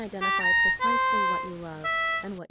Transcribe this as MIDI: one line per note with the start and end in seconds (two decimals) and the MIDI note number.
0.21 0.37 67
0.40 0.71 82
0.81 1.49 72
1.85 2.19 76